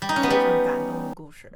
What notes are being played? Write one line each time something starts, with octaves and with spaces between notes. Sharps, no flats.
G3
D#4
C#4
B3
G3